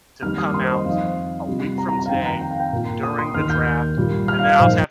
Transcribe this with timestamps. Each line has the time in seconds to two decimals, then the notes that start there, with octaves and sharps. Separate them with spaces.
0.22 F2 D#3 G3 A#3 F6
0.38 D#6
0.54 C6
0.64 C5
0.74 D#5
0.85 F2 F3 D#4 F5
1.47 C3 G3 C4 F4
1.78 A#5
1.89 A#5
1.99 A#5
2.06 F5
2.09 F2 D#3 C4 G5
2.26 A#5
2.41 G5
2.51 F5
2.60 G5
2.72 A#2 A#3 F4
3.03 D#6
3.19 C6
3.34 D#2 D#3 A#3 F6
3.50 G6
3.97 A#2 G3 A#3 F4
4.28 F6
4.39 F5
4.49 F5
4.59 A#2 F3 D#4 C5